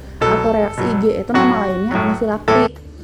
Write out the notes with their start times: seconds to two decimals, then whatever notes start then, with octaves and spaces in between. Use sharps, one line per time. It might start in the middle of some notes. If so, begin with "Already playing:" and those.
0.21 B2 F#3 A4
0.77 B2 F#3
1.34 A2 F#3 F#4
1.91 A2 F#3
2.48 A2 E3 A4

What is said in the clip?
atau reaksi IgE itu nama lainnya anafilaktik.